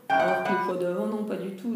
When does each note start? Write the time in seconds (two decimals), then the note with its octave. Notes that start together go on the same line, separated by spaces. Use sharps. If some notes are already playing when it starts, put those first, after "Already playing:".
0.10 F#2 G5
0.19 F#5
0.28 G5
0.45 G3 F#5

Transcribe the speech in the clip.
Alors que les fois d'avant, non, pas du tout.